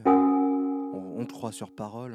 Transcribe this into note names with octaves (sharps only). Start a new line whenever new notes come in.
C#4 F#4 A#4 F#5 G#5 D#6